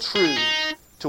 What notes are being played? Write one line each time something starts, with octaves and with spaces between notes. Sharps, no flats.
G#4
G#4
D#4